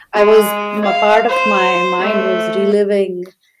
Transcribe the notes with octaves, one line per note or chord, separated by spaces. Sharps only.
G#3
F5
C5
A3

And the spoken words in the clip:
i was my part of my mind was reliving